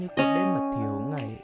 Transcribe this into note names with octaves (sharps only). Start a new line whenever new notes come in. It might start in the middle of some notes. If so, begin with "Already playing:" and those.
C#4 D#5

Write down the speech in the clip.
như có đêm mà thiếu ngày.